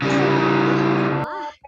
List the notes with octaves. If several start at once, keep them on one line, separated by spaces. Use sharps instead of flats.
C#3 G3